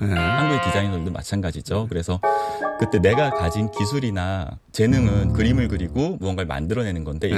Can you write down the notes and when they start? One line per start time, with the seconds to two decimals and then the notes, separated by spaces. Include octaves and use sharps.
0.17 C5 F5
2.23 G#4 A4 C#5 E5 G#5
2.61 D4 D5 D#5 G5 D6
2.80 E4
3.12 G4 F5 G#5 D6
3.31 G#4 E5 E6
3.76 G#4 A#5
4.90 D2 A2 F3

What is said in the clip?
네. 한국의 디자이너들도 마찬가지죠. 그래서 그때 내가 가진 기술이나 재능은 그림을 그리고 무언가를 만들어내는 건데 네.